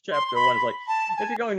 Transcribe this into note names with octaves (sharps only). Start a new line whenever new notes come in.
C6
C6
B5
A5
G#5